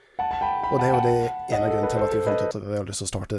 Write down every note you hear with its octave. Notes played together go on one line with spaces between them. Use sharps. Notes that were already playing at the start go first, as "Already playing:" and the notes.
F#5 A5
A5
G5 B5
G5 B5
F#5 A5
G5
F#5 A5
D#5 F#5
A4
B4
A4 C5
A4 C5
B4 D#5